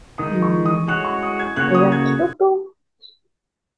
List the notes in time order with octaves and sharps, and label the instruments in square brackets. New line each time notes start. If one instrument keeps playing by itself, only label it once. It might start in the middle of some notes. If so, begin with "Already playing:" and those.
[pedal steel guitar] D#3 G#3 D#4 [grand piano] D#6
[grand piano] C#6
D#6
[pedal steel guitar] G#3 F#4 C#5 [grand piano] F#6
[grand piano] C#6
D#6
G#6
[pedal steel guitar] C#3 A#3 F#4 C#5 [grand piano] F#6
[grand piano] D#6
G#6